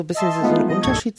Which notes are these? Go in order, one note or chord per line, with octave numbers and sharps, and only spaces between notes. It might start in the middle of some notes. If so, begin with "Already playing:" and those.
D#5 E5 A5 C6
G#3 A3 B3 D#4 F4
F3 D#5
B1 G2 A#2 A4 C#6 G#6